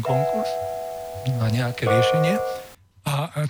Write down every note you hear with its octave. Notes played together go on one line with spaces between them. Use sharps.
B4 E5 F#5 G#5
A#4 C5 D#5 F#5 C#6 D6